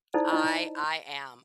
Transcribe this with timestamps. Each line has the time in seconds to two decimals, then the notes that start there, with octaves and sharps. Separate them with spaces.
0.14 D#4 E4 A4 C5 D5
0.31 D#4 E4 D#5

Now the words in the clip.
I I am.